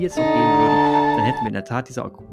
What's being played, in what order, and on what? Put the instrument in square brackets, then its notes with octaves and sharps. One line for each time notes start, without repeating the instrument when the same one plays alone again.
[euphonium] D3 [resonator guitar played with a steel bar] D#4 [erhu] A5